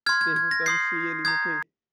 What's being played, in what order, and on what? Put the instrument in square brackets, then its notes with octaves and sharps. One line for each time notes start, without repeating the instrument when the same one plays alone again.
[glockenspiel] C6 F6 G#6
G#6
G#6
A#6
C6 D#6 G6 C7
A#5 D#6 G6 G#6